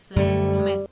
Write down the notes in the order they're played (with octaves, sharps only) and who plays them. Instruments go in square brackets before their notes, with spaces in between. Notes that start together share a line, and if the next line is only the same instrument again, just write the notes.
[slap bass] F#2 D3 A3 [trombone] G3